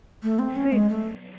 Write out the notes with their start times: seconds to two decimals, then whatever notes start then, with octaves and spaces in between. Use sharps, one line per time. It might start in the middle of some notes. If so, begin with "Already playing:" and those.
0.23 A3
0.39 C4
0.56 C#4
0.72 G#3
0.90 A3